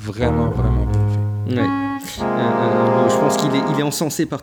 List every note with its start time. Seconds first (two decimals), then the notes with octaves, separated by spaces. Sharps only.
0.21 D#2
0.53 B1
0.89 G#2
1.58 C#4
2.18 C3 F3 G#3 A#3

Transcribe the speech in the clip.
vraiment vraiment bien fait. Ouais. Je pense qu'il est, encensé par